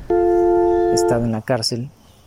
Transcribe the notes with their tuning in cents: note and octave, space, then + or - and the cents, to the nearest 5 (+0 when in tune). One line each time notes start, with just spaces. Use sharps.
F4 +0 A4 +0